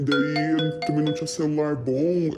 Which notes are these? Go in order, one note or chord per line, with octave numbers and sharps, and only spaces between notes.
B4 F6
F5
B4
F5
B4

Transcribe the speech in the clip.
daí eu também não tinha celular bom.